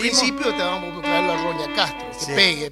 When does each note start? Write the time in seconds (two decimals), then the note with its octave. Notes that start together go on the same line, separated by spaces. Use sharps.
0.09 C#4
0.40 D4
1.03 D4
1.34 E4
1.65 D4
1.97 B3
2.28 A#3